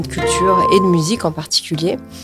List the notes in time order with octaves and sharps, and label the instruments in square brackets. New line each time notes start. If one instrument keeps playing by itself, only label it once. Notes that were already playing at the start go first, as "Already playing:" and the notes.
[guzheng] F4 A#4